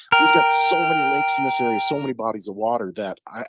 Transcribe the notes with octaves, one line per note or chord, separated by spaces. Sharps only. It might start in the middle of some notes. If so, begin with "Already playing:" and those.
A#4 G5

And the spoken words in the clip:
we've got so many lakes in this area, so many bodies of water that I,